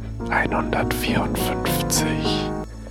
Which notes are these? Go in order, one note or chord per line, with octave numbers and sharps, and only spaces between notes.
F3 A#3 F4
A#2 G#3 D#4 F#4
B2 A#3 D#4 F#4
A#2 F3 G#3 B3 D4
F#3 B3 D#4 F#4
D3 F3 B3 F4
D#3 A#3 D#4
D#3 G#3 D#4 F#4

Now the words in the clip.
einhundertvierundfünfzig,